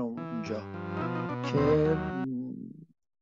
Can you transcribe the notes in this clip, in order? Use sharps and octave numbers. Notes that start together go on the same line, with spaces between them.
E3
G2
F3
D#4
B2 E4
D#4
B2 D4
C#4
D#2 C4
F#3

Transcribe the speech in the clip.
اونجا که